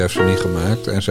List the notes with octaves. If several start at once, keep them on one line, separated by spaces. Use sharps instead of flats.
E4 F#4 A#4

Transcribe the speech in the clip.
heeft ze niet gemaakt. En ze